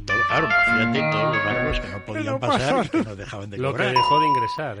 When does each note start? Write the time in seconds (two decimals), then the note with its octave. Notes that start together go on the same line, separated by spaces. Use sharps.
0.10 D5
0.30 A3
0.50 F5
0.67 A#2
0.95 D#3
1.12 D#3
1.33 C#5
1.50 B2
3.96 B5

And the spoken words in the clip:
todo, claro, pues fíjate, todos los barcos que no podían no pasar y que no dejaban de Lo que cobrar. dejó de ingresar.